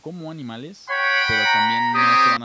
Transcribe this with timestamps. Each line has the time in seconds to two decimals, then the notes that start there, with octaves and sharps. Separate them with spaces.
0.90 C#5 F#5 G5 B5
1.45 A#5
1.94 C4 G4 C#5 D#6